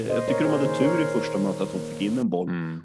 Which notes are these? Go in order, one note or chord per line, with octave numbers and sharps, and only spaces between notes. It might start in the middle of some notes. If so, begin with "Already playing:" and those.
Already playing: A#2
C5 D#5
A#3 A#4 C#5
G#4 C5
D#3 G#4 C5
A#4 C#5
D#3
D#3
A#3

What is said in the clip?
Jag tycker de hade tur i första mötet att de fick in en boll mm.